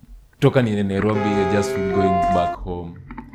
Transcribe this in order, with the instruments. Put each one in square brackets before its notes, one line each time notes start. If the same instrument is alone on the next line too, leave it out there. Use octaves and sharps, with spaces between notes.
[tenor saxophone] C3 [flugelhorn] G#4
[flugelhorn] F4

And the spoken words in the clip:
toka niene nairobi i just feel going back home.